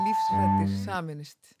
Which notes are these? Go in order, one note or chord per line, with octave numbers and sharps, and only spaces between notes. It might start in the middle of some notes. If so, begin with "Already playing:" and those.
Already playing: A5
G2